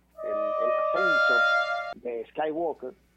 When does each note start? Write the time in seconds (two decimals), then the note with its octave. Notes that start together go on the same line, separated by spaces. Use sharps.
0.16 D5 D#5
0.96 F5